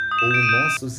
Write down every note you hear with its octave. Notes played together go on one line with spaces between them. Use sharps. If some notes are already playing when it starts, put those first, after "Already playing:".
Already playing: G6
D#6
E7
G6 D7
D#7
G6